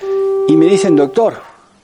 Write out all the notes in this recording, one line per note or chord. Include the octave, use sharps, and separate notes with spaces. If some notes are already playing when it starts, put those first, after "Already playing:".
G4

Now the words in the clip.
y me dicen, doctor,